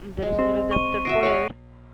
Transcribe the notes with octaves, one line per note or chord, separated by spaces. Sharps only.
G#3
C4
C#6 D#7
B3 F#4 E5 A#6 C7 D7
B4 C#5 F5 G#5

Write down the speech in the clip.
de los señores de After Forever